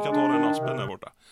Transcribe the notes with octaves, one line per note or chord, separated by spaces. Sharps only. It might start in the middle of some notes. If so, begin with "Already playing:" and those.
Already playing: G#3
D4
D#3
C3